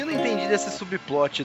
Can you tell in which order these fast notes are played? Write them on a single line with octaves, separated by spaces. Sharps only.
G#3 C#4 F4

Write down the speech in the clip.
eu não entendi desse subplot